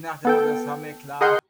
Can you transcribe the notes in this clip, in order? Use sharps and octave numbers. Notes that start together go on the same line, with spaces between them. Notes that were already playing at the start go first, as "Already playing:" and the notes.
B3 A4 G5
G#4 A#4 D#5 F#5 C6 G6